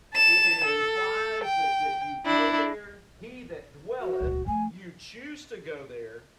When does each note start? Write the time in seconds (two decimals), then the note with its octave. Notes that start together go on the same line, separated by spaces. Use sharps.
0.14 A5 E7
0.65 A4
1.44 G5
2.26 D4 E4
4.00 F#4
4.20 D#1 C#2
4.46 F3 A3 G#5